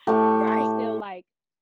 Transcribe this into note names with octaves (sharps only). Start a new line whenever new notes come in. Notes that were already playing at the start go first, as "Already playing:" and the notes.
A2 A3 G4